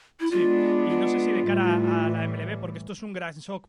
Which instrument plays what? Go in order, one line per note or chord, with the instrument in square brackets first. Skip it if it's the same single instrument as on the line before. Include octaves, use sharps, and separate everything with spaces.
[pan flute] E4
[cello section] G#3 B3 D4 [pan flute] F4
[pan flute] F4
[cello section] A2 E3 G3